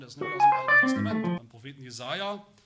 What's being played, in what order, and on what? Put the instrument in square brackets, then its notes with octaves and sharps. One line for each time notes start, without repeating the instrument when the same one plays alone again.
[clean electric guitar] F#4
G#5
C5
D5
C4
G#2
A3
F3